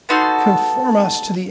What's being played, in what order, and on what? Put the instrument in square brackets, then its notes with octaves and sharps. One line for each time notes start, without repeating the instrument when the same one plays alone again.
[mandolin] B3 D#4 F#4 A4 C6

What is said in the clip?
conform us to the